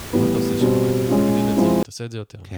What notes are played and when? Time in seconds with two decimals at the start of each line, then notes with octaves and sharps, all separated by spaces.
0.13 A2 E3 G3 B3
0.60 B2 G3 C4
1.08 G#3 C#4 F4
1.56 F3 G#3 C4 E4